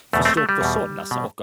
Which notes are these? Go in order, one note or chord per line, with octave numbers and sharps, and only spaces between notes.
E2 B2 A3
A3 C4
A3
G3
E2 B2
B2